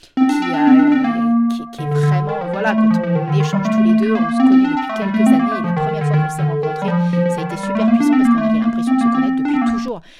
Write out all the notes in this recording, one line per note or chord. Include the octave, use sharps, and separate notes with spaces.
C4
D4
C4
D4
C4
D4
C4
A#3
D3
D3
D3
D3
D#3
F3
G3
A3
A3
F3
F3
D#3
D3
D#3
G3
A3
A3
A3
A3
A#3
A#3
C4
C4
D4
C4
A3
G3
A3
C4
A#3
A3
F3
D#3
D#3
D3
D#3
D3
D#3
G3
F3
F3
F3
D#3
G3
G3
A3
A#3
D4
C4
A#3
A3
A3
A#3
C4
A#3
C4
D4
C4
A#3